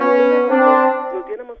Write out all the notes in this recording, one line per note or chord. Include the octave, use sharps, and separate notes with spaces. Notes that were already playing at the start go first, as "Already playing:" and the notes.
Already playing: B3 C#4
C4 D4